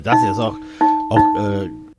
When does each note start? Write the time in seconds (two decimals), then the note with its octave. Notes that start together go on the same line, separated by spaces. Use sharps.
0.12 D#4
0.81 D#4
1.16 D#4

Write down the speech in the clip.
das, er ist auch, auch äh,